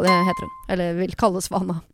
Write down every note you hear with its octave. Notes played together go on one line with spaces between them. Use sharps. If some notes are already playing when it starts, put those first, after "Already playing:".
C6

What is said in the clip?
heter hun, eller vil kalles for Anna.